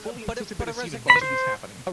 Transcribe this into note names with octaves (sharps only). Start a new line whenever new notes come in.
B5
B4
C5